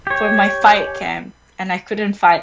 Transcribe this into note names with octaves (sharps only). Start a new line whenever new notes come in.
G4 C#5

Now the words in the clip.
for my fight camp and i couldn't fight.